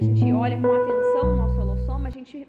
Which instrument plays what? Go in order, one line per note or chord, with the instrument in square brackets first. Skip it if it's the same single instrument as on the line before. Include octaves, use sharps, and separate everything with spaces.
[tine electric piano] A2
B3
B4
B4
B1